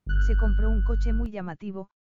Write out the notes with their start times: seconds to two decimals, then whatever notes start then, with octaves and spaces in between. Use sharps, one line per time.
0.06 G1 F#6